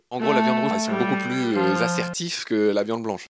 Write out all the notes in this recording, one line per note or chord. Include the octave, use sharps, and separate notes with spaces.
A3
G3
F3